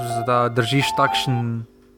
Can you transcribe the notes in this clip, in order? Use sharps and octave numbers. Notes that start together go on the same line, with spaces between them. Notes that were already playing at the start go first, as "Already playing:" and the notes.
Already playing: F5
F5
A5
G5